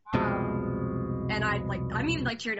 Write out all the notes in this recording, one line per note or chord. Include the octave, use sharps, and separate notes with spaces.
C2 F2 B2 F3 G#3